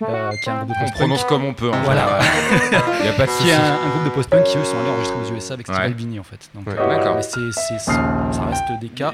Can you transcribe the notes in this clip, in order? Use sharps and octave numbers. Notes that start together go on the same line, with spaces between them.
A3
F#4
C7
C4
G5
A6
B3
C3
B1
D5
D#2
A#3
B3
B2
F4
D4
B2
F#2 C#5
E4 F#4 G4 B4 C#5 D#5
F6
E5
A#1 D#2 C#3 D#6 F6 C7
G5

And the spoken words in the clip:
qui est un groupe de On post-punk prononce comme on peut en Voilà. général. Il n'y a pas de qui souci. est un, un groupe de post-punk qui eux sont allés enregistrer aux USA avec Steve Ouais. Albini en fait. Donc euh, voilà. Mais c'est- ça reste des cas.